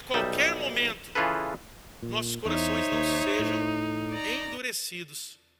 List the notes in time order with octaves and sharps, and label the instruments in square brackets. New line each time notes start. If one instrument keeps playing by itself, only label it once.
[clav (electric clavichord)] B1 G3 D#4 E5 A5
C#3 E3 F4 G#4 A4 B4
[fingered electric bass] A#2
[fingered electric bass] E2 [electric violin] D#4 [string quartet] C5 C#5 E5
[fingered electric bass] D#2
A2
[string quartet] D5 A#5